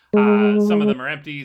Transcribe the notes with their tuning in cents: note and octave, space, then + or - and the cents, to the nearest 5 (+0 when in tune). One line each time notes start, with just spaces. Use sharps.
G#3 +5